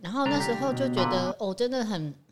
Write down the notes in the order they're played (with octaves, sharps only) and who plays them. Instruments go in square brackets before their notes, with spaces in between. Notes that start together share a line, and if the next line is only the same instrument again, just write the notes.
[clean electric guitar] C2 D3 A#5 [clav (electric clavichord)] D4
[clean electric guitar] G4
B2
[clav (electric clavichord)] A#2 D3 B4